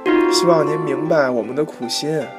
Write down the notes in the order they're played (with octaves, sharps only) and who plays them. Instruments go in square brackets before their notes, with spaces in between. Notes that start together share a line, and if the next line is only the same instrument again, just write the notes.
[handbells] D#4 F4 F#4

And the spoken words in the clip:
希望您明白我们的苦心，